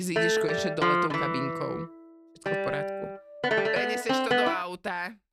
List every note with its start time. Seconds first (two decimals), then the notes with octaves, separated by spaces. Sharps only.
0.16 A3
0.48 G3
0.82 F3
1.10 D3
1.14 E3
2.46 G3
3.44 B3
3.51 A3
3.57 G3
3.65 A3
3.76 B3
4.09 C4
4.31 B3
4.46 E4